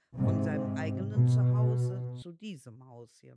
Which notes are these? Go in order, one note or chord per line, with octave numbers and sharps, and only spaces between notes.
G#2 C3
B2